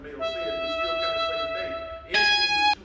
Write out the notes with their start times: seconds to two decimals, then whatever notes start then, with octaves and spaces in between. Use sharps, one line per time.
0.19 E5
2.15 G#5